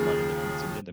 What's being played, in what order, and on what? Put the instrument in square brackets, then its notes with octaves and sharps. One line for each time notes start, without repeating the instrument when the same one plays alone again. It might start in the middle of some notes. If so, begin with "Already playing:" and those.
Already playing: [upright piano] D#2 C#3 F3 A#3 G#4